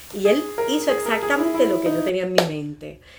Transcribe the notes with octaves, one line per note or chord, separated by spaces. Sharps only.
G#4
A#4
G#4
A#4
G#4
E4
E4
D#4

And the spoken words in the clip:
Y él hizo exactamente lo que yo tenía en mi mente.